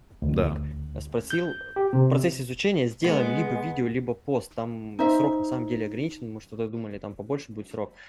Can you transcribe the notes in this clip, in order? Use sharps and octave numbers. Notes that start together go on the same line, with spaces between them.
D2
G6
G4
C3
G#3 B3
D#4 C5 E5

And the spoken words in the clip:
да. спросил, в процессе изучения сделаем либо видео, либо пост. Там срок на самом деле ограничен, мы что-то думали, там побольше будет срок.